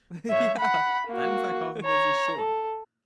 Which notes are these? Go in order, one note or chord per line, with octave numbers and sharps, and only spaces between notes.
C#5 E5
F#5 B5
A#3 F#4
C#5 A#5
A4